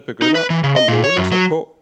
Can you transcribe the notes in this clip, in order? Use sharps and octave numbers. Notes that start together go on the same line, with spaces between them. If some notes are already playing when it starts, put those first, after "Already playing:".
D#4
B4
E3
C#3
D#5
A#2
C#5
F#2
F#3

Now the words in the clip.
begynder at måle sig på,